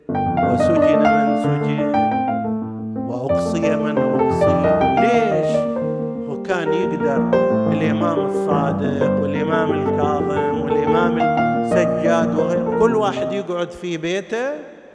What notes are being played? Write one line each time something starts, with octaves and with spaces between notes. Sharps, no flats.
G1
G5
F2
F5
G1
D4 D#5
D4
D#5
A3
F5
A3
D4
D3
A3
D4
A2 G5
C4 G5
A2 F5
A3
A2
A2
C4
C4
F2 D5
A3
A3 D5
A3
C3 C5
C3
A4
F2
D5
F2
C2 D#5
C3 G5
A#3 F5
D#3 F5
D#3 D#5
D#5
A#3
D5
A#3
C5
D#3
A#3
A#3
G3
G3
G3 A#4
A#1
A#3 A#4
A#1
G3 C5
A2
A1
A2
D4
G3
G3
A1
G2
G1
G2 C5
G2
G1 A#4
G1 A4
G2 G4
G1 A4
F1 G4
F1 G4
F1 A4
D#2
D#3 A4
D#2 A4
A#3
D#3 F5
A#2 F5
A#2
A#1 D#5
A#2
A#2 D5
A#1
A#1 C5
A#1
A4
F3 A#4
C3
C3
D#5
C3